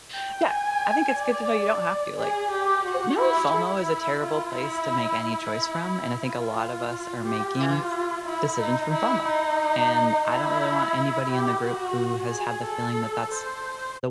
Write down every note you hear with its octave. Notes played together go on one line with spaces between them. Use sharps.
G5
G#5
D5
G#4
G4
F#4
E4
E4
F4
E4
E4
F4
G4
F4
E4
D#4
E4
D#4
E4
G4
F#4
G#4
A4
C5
C5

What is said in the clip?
yeah. I think it's good to know you don't have to. Like no, FOMO true. is a terrible place to make any choice from. And I think a lot of us are making yes. decisions from FOMO. And I don't really want anybody in the group who has had the feeling that that's the